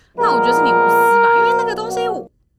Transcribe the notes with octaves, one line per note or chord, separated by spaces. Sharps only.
A#2 F3 G#3 B3 A#4
B2 F#3 A#3
F#4